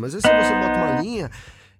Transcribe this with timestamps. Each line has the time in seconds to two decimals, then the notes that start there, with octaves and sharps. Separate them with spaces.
0.25 B3 D#4 C5 D#5